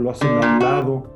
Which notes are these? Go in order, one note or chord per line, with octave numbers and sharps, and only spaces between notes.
D3
A#2
F#4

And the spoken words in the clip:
lo hacen a un lado.